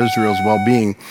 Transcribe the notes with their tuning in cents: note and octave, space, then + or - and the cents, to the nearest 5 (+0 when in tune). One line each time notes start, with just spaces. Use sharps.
F#5 +15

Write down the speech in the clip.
Israel's well being.